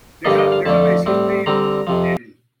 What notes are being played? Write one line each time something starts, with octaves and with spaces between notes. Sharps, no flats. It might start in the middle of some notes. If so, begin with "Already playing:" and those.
G2 D3 G3 A#3 D4 D#5
D#5
F5
F2 D3 A3 D4 A5
A2 G3 C4
D3 G3 C4 A#5
F2 C3 F3